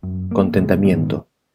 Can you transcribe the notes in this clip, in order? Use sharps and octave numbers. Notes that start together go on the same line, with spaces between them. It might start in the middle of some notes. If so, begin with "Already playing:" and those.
F#2
A1 A#3
G1 C#2 A#2 G#3
D#1 G#2 D#3 B3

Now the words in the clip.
contentamiento.